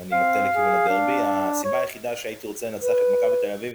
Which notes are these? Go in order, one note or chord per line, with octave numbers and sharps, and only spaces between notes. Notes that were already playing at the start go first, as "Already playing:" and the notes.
C4 F5
G#4
D4
C#5
B4